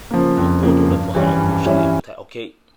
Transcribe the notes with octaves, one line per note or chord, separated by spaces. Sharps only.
C#3 F3 A#3
F2
C#3 F3 A#3
G2
E3 G3 C#4 E4
G2
E3 G3 C#4 E4